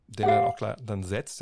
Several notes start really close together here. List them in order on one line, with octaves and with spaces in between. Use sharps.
F#5 G4 F5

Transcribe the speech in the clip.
den er dann auch gleich dann setzt.